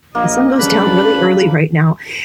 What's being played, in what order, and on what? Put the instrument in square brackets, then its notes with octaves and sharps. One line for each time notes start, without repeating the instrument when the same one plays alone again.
[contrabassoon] A#1 [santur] A#3 [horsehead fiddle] D#5
[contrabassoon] C#3 [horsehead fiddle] G3 D4 [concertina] B4 B5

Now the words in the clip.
the sun goes down really early right now.